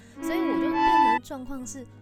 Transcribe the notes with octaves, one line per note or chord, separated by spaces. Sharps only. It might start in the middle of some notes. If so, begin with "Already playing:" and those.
C#4 E4
A5 B5